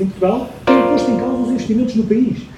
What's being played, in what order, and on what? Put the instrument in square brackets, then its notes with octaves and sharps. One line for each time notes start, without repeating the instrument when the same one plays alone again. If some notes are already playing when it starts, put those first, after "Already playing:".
[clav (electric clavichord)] F4 A#4 C5 D5